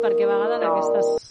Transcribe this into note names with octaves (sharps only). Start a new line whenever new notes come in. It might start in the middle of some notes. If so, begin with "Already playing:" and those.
Already playing: D#3 A#3 D#4
F4
D#4
D4
C3 D#3 G3 D#4